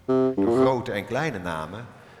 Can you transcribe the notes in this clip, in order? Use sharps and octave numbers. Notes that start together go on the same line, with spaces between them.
C3
G2
A#2
C3